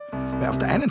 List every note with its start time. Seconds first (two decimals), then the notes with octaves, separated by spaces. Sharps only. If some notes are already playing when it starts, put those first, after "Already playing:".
Already playing: D5
0.12 C2
0.32 C2
0.52 C3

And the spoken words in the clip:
Weil auf der einen